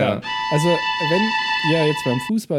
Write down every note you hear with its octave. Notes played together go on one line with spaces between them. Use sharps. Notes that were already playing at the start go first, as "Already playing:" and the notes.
A5 B5